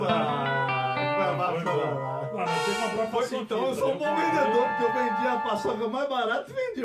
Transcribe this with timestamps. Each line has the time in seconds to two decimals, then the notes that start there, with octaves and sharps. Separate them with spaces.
0.09 A3
0.28 B3
0.46 B4
0.69 G4
0.97 D4
1.66 A#4 D#5 B5
2.46 F#4 A4 A#4
4.04 A#4 D5 F5 G#5 A5